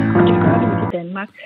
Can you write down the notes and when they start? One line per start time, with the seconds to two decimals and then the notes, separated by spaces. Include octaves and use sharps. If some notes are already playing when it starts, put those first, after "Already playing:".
Already playing: A1
0.15 G2 F3
0.46 A1